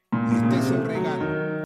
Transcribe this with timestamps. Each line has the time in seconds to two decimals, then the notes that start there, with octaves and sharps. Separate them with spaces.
0.13 A#2
0.31 A#2
0.43 C#3
0.51 C3
0.70 A3
0.95 F#3
1.20 D#3